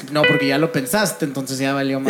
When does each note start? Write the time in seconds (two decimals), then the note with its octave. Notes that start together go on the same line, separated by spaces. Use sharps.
0.24 B4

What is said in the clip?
no, porque ya lo pensaste, entonces ya valió más.